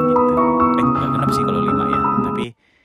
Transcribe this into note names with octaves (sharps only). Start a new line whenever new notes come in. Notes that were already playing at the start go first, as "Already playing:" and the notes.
Already playing: D#3 B3 C#6 E6
B5 D#6
E4 A#5 C#6
C#6 E6
C#3 D#6
E6
D#6
E6
G#3 D#6
E6
D#6
C#4 E6
D#6
E6
B5 D#6
G#3